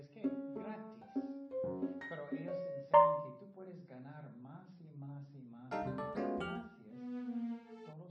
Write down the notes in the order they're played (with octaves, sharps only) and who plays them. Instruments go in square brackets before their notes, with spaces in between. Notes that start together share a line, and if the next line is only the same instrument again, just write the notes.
[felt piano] C#4
A3
G5
C#4
C5
F#2
C#4
A#6
C#4
C#5
[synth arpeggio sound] D5 A#5 C6
[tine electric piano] G3 D4 D#4 A4 F5
C3 G3
A4 D5
G#3 A3 B3 C#4 F4 F#4
F3 G4 F6
[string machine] B3
A#3
A4